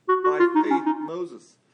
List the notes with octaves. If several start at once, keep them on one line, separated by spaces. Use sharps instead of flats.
F#4
F#4
F4
D#4
C#4
D#4